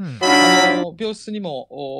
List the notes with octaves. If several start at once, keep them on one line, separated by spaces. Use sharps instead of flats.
F#3 A#3 D4 D#4 F4 E5 B5